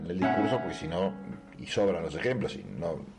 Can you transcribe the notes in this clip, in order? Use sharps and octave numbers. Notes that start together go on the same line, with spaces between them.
C#4 C#5 E5 F#5